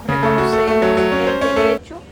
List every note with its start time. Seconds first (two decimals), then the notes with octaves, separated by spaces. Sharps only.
0.09 C#3
0.23 A3
0.38 F#4
0.53 A3
0.67 A3
0.82 F#3
0.97 F#3
1.12 C#4
1.27 C5
1.41 C#4
1.56 A3